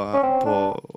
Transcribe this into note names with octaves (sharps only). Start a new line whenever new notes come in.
C#4
C4
D4